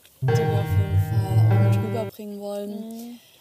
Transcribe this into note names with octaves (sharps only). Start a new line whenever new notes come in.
C3
A#2 D#3
A2
G2
G2
A2
A2
G3